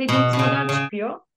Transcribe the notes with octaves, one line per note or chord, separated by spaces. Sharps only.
B2
B2
C#3
C#3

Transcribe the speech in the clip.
dediğimiz model çıkıyor.